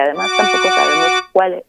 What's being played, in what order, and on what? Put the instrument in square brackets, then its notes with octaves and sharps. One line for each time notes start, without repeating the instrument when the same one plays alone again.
[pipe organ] F#4 D6